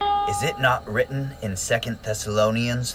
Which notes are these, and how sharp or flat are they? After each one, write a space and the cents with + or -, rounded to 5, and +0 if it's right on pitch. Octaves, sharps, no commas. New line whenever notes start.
G#4 -35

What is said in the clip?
Is it not written in 2 Thessalonians